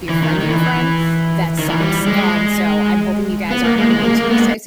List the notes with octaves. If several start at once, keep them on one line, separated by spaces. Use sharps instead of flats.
E3
D#3
D#3
E3
D#3
E3
G3
G#3
B3
A#3
G#3
G#3
A#3
A#3
B3
G#3